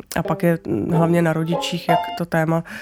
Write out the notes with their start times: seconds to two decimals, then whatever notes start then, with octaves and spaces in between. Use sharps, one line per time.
0.25 G3
0.93 G2 A4
1.52 C#4 G#4 C5
1.89 F5 A5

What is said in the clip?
a pak je hlavně na rodičích, jak to téma